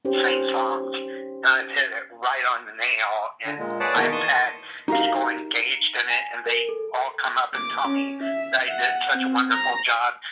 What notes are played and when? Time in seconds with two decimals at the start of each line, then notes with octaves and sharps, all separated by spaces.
0.05 C#4 D#4 G4 C5
3.45 D3
3.58 A#2 G#3
3.80 G#4 B4 C#5 D5 F#5 A5
3.95 B2 D#3 E3 A#3
4.12 A5 C6 C#6 D#6
4.88 D#4 F#4 G4 A#4 F5
6.10 G#5
6.46 A#4
6.69 A4
7.55 D6
7.88 C#4
8.23 E5
8.70 F#5
9.13 C4
9.53 A#5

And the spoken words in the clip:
sang songs and I've hit it right on the nail and I've had people engaged in it and they all come up and tell me that I did such a wonderful job.